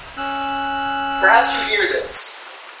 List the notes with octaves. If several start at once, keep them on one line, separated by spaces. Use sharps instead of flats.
C#4 E6 F#6